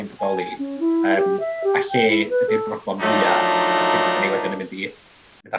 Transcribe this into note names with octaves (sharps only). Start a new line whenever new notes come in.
G#5
G#5
C#4
E4
G4
E5
G4
G5
E4
B4
A4
D#3 F3 F#3 A3 D4 D#4